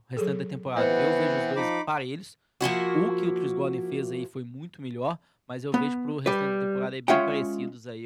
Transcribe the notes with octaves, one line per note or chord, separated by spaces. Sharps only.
F#3 G#4 A4
E3 B3 C4 C5 D#5 F#5
F3 D#4 B5 D6
F3 A#3 E4 F#4
B3
G3 B4
G#3 C#4 F4 E5 F#5 G5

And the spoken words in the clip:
restante da temporada, eu vejo os dois parelhos. O que o Chris Godwin fez aí foi muito melhor, mas eu vejo pro restante da temporada aí bem parecidos aí.